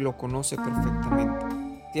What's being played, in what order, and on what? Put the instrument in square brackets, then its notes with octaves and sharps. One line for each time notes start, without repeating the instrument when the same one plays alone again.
[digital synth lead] A#3
[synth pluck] A1
C#4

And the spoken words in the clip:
lo conoce perfectamente. Si